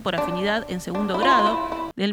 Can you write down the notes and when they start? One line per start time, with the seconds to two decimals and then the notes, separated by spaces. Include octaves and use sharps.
0.18 D4
0.95 D4
1.14 E4
1.23 F4
1.31 E4
1.39 F4
1.46 E4
1.72 E4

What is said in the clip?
por afinidad en segundo grado del